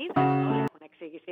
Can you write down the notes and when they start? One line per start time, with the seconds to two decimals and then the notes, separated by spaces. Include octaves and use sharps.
0.16 C#3 F#4
0.50 A3